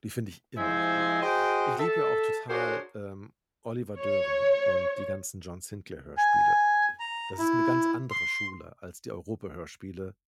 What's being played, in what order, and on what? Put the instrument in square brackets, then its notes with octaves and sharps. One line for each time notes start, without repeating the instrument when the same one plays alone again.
[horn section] C3 F3 G#3 E4 C5 G#5
F#4 G#4 C5 D#5 G5
A4 E5 A5
D4 F#4 G#4 A#4 C5 C#5
[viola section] C#5
[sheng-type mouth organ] G#5
A#5
E4
C6